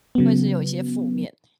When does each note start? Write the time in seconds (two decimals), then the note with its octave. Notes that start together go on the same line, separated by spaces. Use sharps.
0.15 C#3 F#3 B3